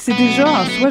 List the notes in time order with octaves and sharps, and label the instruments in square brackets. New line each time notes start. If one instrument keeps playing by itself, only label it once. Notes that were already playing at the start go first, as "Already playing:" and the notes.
[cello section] B2 F#3 A3 C#4 [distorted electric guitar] B3
[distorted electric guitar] B3
C4
B3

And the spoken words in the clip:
C'est déjà en soi,